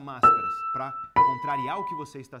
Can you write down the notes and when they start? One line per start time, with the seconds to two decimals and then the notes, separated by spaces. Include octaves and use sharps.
0.23 E6
1.16 B5